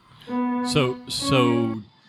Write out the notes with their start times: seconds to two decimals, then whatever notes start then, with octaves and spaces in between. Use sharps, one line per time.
0.28 B3
1.20 C#4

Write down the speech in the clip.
So, so